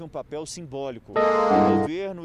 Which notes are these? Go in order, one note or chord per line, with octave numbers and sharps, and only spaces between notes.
G#3 A#3 A4 D#5
G2 E4 F#5